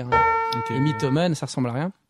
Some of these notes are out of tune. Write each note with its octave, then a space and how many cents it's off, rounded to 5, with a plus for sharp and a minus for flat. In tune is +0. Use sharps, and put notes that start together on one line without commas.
A4 +45